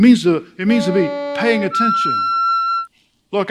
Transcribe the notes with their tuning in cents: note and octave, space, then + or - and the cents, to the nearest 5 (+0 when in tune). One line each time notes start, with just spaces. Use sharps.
D4 -45
E6 +45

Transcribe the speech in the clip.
means to, it means to be paying attention. Look,